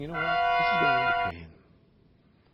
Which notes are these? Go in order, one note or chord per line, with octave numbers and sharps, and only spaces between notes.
F#4 B4 F5